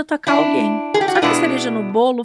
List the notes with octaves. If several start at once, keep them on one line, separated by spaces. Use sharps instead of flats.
D4 E4
G#4
G4
F#4
F4
B2 G#3 B3 D4 E4